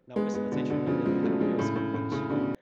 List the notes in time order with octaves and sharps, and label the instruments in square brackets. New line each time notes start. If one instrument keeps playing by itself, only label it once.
[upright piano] G#3 B3
G#3 B3
B2 D3
B2 D3
C#3 F3
F3 G#3
F#3 A3
F3 G#3
A2 C#3
A2
A2
A2 C#3
B2 D3